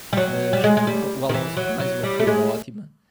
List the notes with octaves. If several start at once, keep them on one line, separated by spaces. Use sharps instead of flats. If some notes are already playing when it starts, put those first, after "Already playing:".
G3
F#3
G3
G#3
G#3
G3
D#3
E3
F#3
F#3
G3
A3
G#3